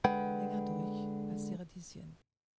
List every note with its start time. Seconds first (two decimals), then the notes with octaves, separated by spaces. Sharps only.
0.05 D3 G#3 B4 F#5 G5